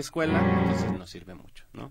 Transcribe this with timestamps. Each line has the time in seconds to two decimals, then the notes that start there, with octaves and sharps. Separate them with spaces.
0.24 F2 A#2 F#3 G3 C#4